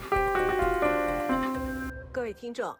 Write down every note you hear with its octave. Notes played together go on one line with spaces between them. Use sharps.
G4
F#4
F#4
F4
D4
C4